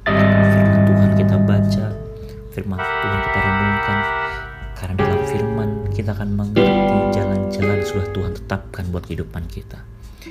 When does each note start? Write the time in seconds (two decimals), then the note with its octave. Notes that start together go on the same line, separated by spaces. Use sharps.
0.06 G#1 G3 D#5 E5 A6
2.78 G4 A#4 E5 F#5 B5
4.99 C#3 G4
6.56 G3 B3 F4
7.62 G#4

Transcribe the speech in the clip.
Firman Tuhan kita baca, firman Tuhan kita renungkan, karena dalam firman kita akan mengerti jalan-jalan sudah Tuhan tetapkan buat kehidupan kita.